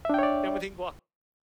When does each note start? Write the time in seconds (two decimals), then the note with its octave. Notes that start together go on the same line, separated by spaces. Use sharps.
0.05 E5
0.09 D4
0.14 G5
0.19 C#5
0.23 D5